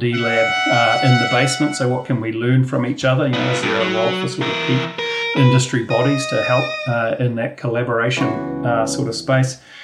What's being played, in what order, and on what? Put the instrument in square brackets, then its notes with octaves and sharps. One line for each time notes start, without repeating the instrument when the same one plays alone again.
[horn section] E5 F#5
[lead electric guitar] B3 F4
G2
F#3
E3 A#4
A#4
B4
[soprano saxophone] D#5
[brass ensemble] C#2 B3 C#4 [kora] E3 F#4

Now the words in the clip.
D lab uh, in the basement. So what can we learn from each other? You know, is there a role for sort of peak industry bodies to help uh, in that collaboration uh, sort of space?